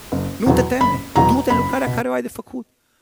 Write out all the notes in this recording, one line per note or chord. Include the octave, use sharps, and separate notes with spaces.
F#1
E2 B2 F#3
F#1 B5
E2 B2 F#3 A#5
F#1 B5
B2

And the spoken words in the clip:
Nu te teme. Du-te în lucrarea care o ai de făcut.